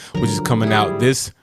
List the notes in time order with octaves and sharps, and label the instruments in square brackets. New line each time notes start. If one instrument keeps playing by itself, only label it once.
[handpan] D3 F3 F#3 [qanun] A#4 A#5
[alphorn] G3 [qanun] E4 G#4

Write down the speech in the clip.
which is coming out this